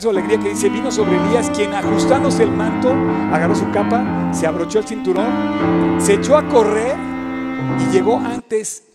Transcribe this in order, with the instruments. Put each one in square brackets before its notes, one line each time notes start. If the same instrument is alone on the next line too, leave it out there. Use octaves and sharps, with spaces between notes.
[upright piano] G#2 [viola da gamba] A3
[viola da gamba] B3
[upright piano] F2 [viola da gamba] D4
[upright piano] G#2
F2
[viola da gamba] D4
[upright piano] F2 A2 [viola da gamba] D4
[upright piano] G#2
F2 A2
[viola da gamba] C4
[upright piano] F2 A2
[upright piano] G#2 [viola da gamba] C4
[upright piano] F2 A2
[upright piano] G#2 [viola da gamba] C4
[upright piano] F2
A2
[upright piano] G#2 [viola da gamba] B3
[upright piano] G#2
[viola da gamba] C4
[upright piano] F2
[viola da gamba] D4
C4
[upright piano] G#2 [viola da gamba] D4
[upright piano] F2 A2
[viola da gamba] D4
C4
[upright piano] C3
G#2 B2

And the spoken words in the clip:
su alegría que dice, vino sobre Elías, quien ajustándose el manto, agarró su capa, se abrochó el cinturón, se echó a correr y llegó antes